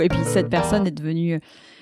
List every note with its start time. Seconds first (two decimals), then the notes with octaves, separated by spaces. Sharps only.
0.10 A#2 A#3 C#4 A#4 C5 C#5
0.25 D3 A4 B4
0.56 E2 G3 A#3 A5
0.70 F#3